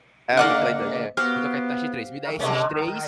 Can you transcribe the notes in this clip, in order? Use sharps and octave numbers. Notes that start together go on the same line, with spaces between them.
C#3 G#3 A#3 D5 F#5
B3 F#4 G4 C5 F5
C3 G#3 A#3 C#4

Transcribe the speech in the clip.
É, o do do Play 2. É, Budokai Tenkaichi 3. Me dá esses